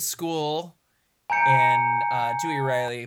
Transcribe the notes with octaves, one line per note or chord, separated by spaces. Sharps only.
G#5 A#5 G6 C#7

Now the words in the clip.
school in uh, Dewey Riley,